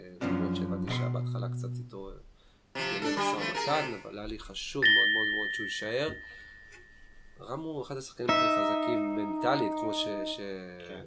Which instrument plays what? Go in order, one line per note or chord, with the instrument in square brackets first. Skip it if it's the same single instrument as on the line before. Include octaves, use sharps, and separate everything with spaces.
[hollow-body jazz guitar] F#2 A#2 F3 C#4 D4
B2 D5 C6
[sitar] C3 F3
D4 A4
G3
F3 A3
G#4 A#4
C3 A4
[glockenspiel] A6 A#6 G7
[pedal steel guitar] D#4 [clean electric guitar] E5